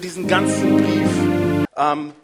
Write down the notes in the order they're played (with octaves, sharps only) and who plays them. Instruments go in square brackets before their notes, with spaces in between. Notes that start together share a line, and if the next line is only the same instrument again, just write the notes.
[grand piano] G#2 D#3 G3 [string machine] C4 D#4
[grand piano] G#2 D#3 G3 [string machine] C4 D#4
[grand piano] G1 G2 D3 F3 [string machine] D4 F4
[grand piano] D3 F3